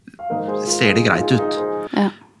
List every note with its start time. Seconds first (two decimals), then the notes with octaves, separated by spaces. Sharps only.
0.19 F5
0.30 G#2 D#3 A#3 A#4 D#5
0.48 G#4 C5
0.66 F4 A#4
0.85 D#4 G#4
1.13 F4
1.20 D#4 G#4
1.38 D#4 G#4
1.57 G#4 C5